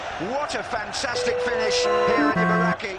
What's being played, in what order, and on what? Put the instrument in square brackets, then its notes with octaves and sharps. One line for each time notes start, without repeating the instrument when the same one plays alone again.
[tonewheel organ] B4
[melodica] G#3 F4 E6
[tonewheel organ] D4
[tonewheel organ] F3 [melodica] F#4 C5 E5